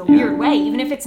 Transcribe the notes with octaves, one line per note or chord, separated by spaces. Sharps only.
D4